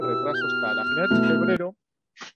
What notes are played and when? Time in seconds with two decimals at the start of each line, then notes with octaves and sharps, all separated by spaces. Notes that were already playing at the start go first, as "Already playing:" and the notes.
Already playing: B2 B3 E4 G4 E6
0.34 G6
0.41 F6
1.10 B2 A3 E4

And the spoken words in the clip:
retrasos, tal. A finales de febrero,